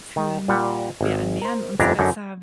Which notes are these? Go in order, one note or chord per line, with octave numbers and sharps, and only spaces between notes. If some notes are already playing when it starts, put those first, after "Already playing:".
D#3
A#2 G3 F#5
G#1
A#4 C5
G1 F2 G#2 D4 E4 A#5
F#2 D3 D#4